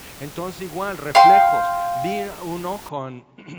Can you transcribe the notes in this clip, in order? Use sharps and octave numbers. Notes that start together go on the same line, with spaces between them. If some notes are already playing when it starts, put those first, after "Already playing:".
F5 G5 C6